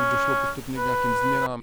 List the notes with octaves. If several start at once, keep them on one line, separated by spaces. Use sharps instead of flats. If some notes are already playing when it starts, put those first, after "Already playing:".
Already playing: C#4
B4